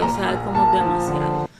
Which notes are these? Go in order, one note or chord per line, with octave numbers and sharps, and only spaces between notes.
A#2 A#5
A#1
A#3 A5
F3
D3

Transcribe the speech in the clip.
O sea, es como demasiado.